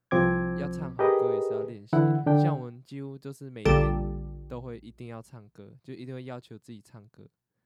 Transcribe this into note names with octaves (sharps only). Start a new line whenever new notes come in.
C2 F3 C4 D6 G#6
G4 G#4 A#4 B4 D#5
D3 E3 E4 F#5
D3 D4 G5
A#1 D3 G3 A4